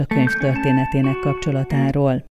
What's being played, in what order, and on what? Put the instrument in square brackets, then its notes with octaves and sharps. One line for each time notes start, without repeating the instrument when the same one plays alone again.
[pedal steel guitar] A3
G6
C#4
A5
F#4
A#3